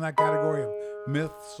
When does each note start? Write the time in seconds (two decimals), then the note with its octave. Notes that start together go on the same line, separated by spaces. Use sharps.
0.18 G#3 B5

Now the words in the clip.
that category of myths